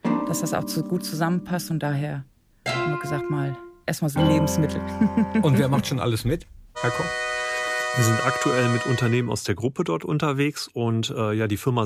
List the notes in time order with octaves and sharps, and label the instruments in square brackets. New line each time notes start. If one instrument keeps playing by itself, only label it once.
[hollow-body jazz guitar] G3 A#3 C4 D4 D#4
[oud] F4 E5 F5
[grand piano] F2 G3 C5 F#7
[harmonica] F#4 B4 D#5